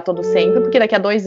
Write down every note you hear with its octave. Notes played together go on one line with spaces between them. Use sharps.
F#2 F#3 A4